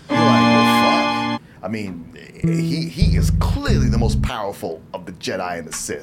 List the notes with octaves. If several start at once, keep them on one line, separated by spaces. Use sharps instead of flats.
A#2 D4 G#5 C6
E3
G1 D#2 D#3 F3
D1 B1 C3 G#3